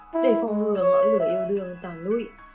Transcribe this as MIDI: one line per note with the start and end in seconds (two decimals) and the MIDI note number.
0.14 0.42 64
0.48 0.75 56
0.80 1.15 73
1.20 1.47 76